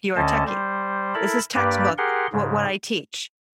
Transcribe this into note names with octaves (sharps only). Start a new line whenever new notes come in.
D2 D3 C#4 D#5 A5
G3 C5
E4 A4 A#4 A5 B5
G2 A#3 G4 B4 D5
G4 G#4 A#4 F#5 C6
G#2 C#3